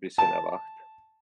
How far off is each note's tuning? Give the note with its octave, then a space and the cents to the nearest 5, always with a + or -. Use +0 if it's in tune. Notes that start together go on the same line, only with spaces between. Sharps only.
A5 -5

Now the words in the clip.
bisschen erwacht.